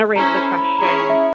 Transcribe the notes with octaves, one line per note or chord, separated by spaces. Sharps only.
C#4 E4 A4 C5 A#5
B5
B5
C#4 E4 G#4 C#5 A#5
E5